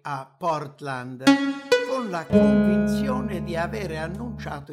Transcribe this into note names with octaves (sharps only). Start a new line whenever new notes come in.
C#4
B4
D2 G#3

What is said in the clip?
a Portland con la convinzione di avere annunciato